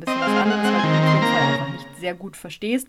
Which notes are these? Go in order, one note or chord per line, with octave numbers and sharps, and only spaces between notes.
C4 D#5
F5
G#3
F5
G#3 F#5
C4 F#5
G#5
D#3
A#5
C4
C6
A#3 A#5
C#3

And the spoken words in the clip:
bisschen was anderes, weil du den Tonfall einfach nicht sehr gut verstehst,